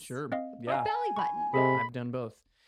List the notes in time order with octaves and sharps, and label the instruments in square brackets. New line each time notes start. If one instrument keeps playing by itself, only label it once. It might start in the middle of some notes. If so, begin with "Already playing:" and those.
[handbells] C4 D#5 F5
[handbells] D#5 F5 A#5 [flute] G#5
[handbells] B5 C#6
[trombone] C3 [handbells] G#4 A4 D#5 [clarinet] B5